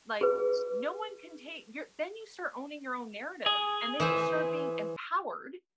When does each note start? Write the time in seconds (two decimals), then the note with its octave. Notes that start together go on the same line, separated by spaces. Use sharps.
0.21 G#4 B4
3.46 G#4
4.00 E3 C5 E5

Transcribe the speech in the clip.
Like no one can take your then you start owning your own narrative and then you start being empowered